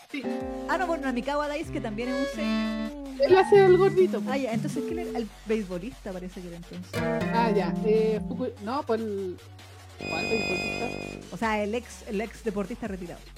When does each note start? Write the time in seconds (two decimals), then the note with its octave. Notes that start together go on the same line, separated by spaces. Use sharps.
0.23 A#3 C4 C#4 G4 C5 D5
1.66 C3
2.04 C#5
2.37 A3
3.31 G#5 A5 A#6
3.55 D3 G#3 G4 B6
4.01 G#3
4.53 D3 G3
4.73 B3 A4
6.94 E3 A#3 D5
7.21 F3 G3 D#5
10.01 G1 F5 D#7